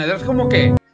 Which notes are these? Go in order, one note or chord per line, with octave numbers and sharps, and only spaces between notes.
G#1 F#2 C#3 B3